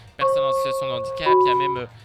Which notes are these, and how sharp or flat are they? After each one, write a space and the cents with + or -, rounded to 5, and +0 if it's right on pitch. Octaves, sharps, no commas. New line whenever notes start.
C5 +35 C#6 -15
F#4 +0 B5 +0